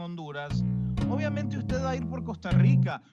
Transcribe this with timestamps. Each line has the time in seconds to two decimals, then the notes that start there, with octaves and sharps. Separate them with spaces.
0.50 B1
0.97 G#2 C#3
1.69 E2
2.51 C3 F#3